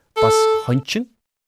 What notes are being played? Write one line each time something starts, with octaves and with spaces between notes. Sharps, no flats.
A4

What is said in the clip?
бас хончин.